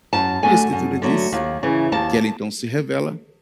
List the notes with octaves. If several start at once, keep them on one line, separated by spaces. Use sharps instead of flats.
F#2 A5
D3 F#3 A3 G#5
F#2
D3 F#3 A3
D#2
C#3 E3
D#2 A5